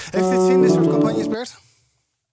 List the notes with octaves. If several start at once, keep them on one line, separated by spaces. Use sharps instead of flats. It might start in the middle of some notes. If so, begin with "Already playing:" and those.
F#3
D3
E3
D3
A2